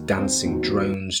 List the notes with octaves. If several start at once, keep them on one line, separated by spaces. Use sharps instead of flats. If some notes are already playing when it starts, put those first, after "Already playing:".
Already playing: D#2 D#3 F#3
C4
D#2 D#3 F#3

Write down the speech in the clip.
dancing drones